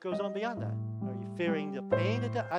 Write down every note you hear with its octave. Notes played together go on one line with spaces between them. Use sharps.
G3 D#5
A2
G3
G3
A2 C5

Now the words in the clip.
goes on beyond that? Are you fearing the pain of death? I